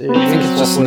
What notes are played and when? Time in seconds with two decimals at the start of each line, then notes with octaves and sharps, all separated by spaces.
0.09 B3
0.15 F#3 C4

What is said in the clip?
I think it's Uniswap just where